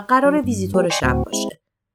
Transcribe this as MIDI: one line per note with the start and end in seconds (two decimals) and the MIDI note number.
0.25 0.38 54
0.44 0.73 43
0.74 0.85 55
0.74 0.85 58
0.74 0.85 67
0.90 1.00 74
0.90 1.00 75
0.90 1.00 79
0.90 1.00 80
0.90 1.00 84
0.90 1.00 85
1.03 1.23 38
1.03 1.23 45
1.03 1.23 60
1.03 1.23 66
1.33 1.49 56
1.33 1.49 60
1.33 1.49 64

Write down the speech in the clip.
قرار ویزیتور شب باشه.